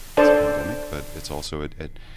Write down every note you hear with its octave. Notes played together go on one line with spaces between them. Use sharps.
D4 A4 C5 D5 A5